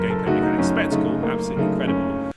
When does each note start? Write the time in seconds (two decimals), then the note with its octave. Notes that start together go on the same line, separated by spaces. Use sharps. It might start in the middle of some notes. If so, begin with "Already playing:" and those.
Already playing: F#1 A#4
0.10 A4
0.26 F#2 C#3 A3 D#4 F#4
0.43 D#4
0.58 F#1 C#4
0.91 F#2 C#3 A3 D#4
1.22 F#1 A#3
1.55 F#2 C#3 A3 D#4
1.87 F#1 C#4